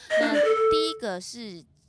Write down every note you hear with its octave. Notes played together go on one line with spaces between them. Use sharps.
D#5
D4
D5
A4
A4